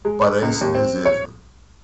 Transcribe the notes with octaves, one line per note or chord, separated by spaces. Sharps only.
G#3
C#2
D#2
C4
C#5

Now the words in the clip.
para esse desejo.